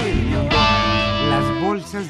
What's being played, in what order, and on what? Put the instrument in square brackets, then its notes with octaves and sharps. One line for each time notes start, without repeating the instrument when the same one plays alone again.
[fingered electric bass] G1 F2 A3
[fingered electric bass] G1 G#2 [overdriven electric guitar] E4 A5 [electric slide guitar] D5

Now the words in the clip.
del mundo, las bolsas